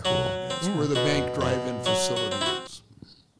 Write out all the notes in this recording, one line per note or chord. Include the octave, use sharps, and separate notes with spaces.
F#3 F#4
C4
B2 F#4
B2
F#3 F#4
F#4
C4
E4
F#4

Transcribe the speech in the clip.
cool. It's Yeah. where the bank drive-in facility is.